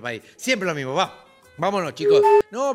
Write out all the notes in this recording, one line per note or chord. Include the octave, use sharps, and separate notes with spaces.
G#4
G#4 A5